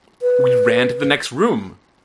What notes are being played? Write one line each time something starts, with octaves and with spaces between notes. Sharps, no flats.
B4